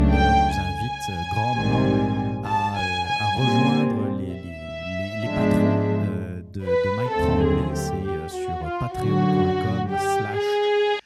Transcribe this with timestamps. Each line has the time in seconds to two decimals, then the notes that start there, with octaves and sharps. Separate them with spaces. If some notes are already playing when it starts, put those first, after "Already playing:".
Already playing: C#2 C#3 F#3 A3 D4
0.14 G5
0.61 G#5
1.53 A#1 G#2 D#3 G3 C4
2.47 A5
2.78 G#5
3.09 G#5
3.40 A#2 G3 C4 G#5
4.33 E5
5.26 G#2 F3 G#3 B3 D4
6.66 B4
7.12 D#2 D3 F#3 A3 C4 A4
7.44 G#4
7.74 G4
8.05 G4
8.36 F#4
8.67 F4
8.98 F#2 D3 F#3 F#4
9.92 G4
10.38 G#4